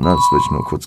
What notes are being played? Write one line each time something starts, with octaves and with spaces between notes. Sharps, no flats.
B5
C#6
B5
C6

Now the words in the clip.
Ne? Das will ich nur kurz